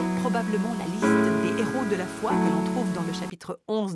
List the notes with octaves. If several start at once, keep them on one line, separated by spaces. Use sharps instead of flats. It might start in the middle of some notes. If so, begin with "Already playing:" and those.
Already playing: F#3 B3 E4
A2 G#3 C#4 E4
F#3 A3 E4